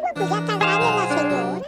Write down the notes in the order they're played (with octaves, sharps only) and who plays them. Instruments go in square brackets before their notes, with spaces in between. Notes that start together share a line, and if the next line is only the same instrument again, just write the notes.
[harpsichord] E3 A#4 [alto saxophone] D4
[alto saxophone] D#4 [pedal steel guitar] G#4 C5 F5
[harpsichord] B2 F#3 C4
[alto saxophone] D4
[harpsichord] C3 F#3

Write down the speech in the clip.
pues ya está grande la señora.